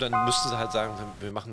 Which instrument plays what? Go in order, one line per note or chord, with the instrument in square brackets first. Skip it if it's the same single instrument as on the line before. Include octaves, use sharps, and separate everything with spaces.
[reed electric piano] F#5 C6 D#6